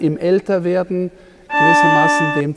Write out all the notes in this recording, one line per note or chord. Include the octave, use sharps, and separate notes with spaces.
D4 A5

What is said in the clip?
im Älterwerden gewissermaßen dem